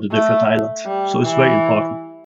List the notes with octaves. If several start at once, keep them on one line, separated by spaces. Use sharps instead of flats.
A3
G3
E3